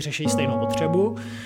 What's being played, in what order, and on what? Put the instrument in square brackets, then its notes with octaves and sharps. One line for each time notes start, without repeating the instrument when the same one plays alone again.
[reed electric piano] G#2 A#3 B3 [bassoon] C#4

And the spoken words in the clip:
řeší stejnou potřebu,